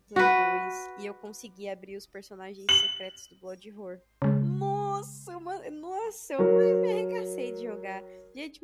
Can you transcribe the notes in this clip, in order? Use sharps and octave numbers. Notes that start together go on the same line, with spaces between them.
F#4 B4
F#7
C#3 G#3
F#3 A#4